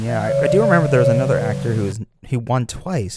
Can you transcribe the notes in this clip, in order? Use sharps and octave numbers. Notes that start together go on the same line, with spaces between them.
E3
C#3 C#5
E3 D5
C#3 D5
E3
C#3 C#5
F#3
A2 B4
F#3
B2